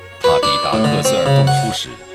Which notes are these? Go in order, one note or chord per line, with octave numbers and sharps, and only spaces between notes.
B4
D4
A2
D3
C4
C#3
F#5